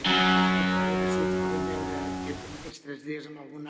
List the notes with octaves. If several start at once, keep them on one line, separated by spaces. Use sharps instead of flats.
F#2 F#3